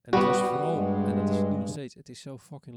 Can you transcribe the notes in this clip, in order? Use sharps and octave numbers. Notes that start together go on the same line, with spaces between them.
G3 B3 F#4
G2 G#3